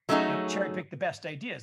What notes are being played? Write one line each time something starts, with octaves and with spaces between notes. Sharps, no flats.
F#3 A3 C#4 D#4 F#4 G#4